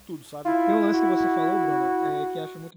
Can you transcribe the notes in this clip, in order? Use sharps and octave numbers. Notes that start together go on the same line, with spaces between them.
E4 F4
F#4